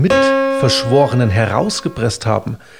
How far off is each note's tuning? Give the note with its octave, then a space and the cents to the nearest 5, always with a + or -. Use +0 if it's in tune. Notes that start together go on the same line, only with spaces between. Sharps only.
C#4 -45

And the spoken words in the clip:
Mitverschworenen herausgepresst haben,